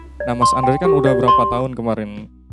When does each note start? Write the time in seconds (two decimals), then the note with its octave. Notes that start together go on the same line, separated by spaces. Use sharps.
0.20 D5
0.42 C6
0.63 G5
0.85 G4
1.06 D5
1.28 C6